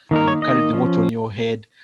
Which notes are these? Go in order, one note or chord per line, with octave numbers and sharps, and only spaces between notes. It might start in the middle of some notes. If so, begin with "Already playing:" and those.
D#3 A#3 D#4 A#4
C#5
D#5
F3 C#4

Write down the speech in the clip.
and you carry the water on your head